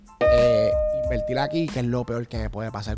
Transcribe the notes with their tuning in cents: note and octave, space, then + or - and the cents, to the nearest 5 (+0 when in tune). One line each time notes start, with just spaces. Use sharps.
D#5 -30